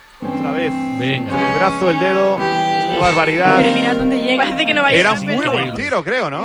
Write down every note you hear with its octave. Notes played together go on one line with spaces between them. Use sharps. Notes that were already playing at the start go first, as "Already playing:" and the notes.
G2 E3 A3 C4 C#4
C#3 F3 G#3 B3 C#4
C#4
E3 G3 B3 E4 G4
A4
D#3 G3 C4 F4 A#4